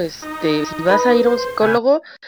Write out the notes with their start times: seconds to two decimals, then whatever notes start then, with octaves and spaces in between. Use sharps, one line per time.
0.22 D#4
0.89 B4
1.26 C5
1.62 C#3 B3 G#5